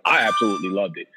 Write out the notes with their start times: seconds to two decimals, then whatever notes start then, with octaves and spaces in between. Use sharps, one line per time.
0.06 F#5
0.13 F#6
0.20 G6
0.27 D6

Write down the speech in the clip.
I absolutely loved it.